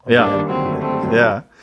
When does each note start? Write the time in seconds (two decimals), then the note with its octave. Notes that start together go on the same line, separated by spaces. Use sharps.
0.17 G3 A#3 D4
0.33 D#3 G3
0.50 D3 F#3 C4
0.65 F#3 A3
0.82 A3 C4
0.93 G3
1.02 F#3 A3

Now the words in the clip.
Ja. mehr- mehr- ja. Ja,